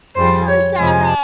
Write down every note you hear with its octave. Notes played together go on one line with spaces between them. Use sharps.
F2 C#3 G3 C5
C#5
F2 C3 F3 G#3 G#5